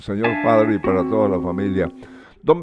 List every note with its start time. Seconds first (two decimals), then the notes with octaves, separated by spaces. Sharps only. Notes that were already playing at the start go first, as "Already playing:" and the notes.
0.24 D4 E5 F5 G#5 A5
0.84 C4 F#4